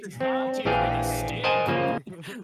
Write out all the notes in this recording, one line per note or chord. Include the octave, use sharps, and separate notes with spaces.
C4
A#1 E3 D4 G#4 F5 G5
A#4 C5 D#5 F#5 G#5 A5
C#3 F3 A#3